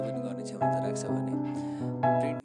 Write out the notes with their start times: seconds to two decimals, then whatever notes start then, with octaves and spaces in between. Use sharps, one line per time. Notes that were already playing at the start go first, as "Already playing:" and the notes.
Already playing: C3 C5 E5
0.14 B3
0.38 G#3
0.61 C3 E5 G#5
0.84 G#3
1.09 C3
1.32 D4
1.56 D4
1.80 B2
2.03 B2 E5 G#5